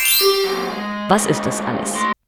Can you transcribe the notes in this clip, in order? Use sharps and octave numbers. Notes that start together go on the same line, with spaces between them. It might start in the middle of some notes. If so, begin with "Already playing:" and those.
G4
A#2 F#3
G#3
D2 G#3
A3 C6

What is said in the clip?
Was ist das alles?